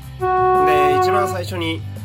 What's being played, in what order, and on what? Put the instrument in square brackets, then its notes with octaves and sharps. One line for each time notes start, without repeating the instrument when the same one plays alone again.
[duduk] F#4